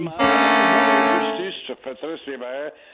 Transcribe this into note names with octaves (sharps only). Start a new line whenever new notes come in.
D3 A3 A#3 C#4